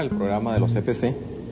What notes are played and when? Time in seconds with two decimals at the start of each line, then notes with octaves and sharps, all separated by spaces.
0.11 G#3
0.57 A#2